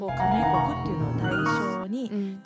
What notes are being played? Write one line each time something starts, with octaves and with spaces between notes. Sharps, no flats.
F1 F5 G#5
F#5 A#5
F1
F5 G#5
D#3 F#5 A#5
F1 A#5 C#6
F1
D#3
A#1
D#3
F#6
D#3 F6
D#6
A#3 A#5 C#6